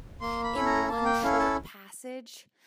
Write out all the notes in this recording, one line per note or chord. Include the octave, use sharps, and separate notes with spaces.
A#3 C6
B5
C#4 E4 A4
A#5
A#3 A5
G5
C#4 E4 A4 F5
A5